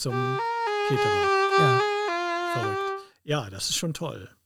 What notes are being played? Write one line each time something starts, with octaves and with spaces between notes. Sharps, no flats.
G4
A#4
G#4
G#4
G4
G4
G#4
F4
G4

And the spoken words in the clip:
zum Caterer. ja. Verrückt. Ja, das ist schon toll.